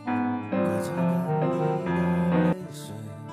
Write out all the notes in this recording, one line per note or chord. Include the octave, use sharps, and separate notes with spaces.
G#2 B3
F3 G3 C4
C3 F3
D#3
F3 C4
D#3
F2 F3
D#3 B3 D#4